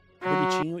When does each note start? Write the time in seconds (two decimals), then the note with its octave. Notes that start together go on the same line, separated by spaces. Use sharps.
0.23 F#3